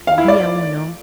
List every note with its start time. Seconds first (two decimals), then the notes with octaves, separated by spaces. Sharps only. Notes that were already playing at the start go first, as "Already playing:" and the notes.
0.07 F5
0.18 E4
0.28 D5